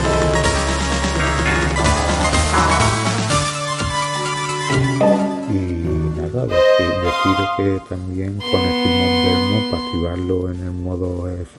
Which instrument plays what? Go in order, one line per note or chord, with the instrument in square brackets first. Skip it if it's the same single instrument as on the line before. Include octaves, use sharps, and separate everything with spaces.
[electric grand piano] E4 F4 G#4 A4 D#5
[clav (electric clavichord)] A#3 D#4 E4 F5
F4 F#4 G#4 F#5 G#5 A5
A2
F2
G#2 D3 E3 F#3
[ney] F#4 [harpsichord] A#5
[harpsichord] C3 [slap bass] C#4 D4 [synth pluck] B6
[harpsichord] G2 [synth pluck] D#5 A5
[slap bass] D#2 D4 [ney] F#4
[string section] C5 D#5
F5 C6 D#6
[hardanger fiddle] B3 C6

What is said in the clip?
Y nada deciros que también con el Simón Vermo para activarlo en el modo